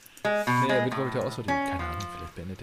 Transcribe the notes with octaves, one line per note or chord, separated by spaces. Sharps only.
G#3
B2
G#3
A2
C#4
F3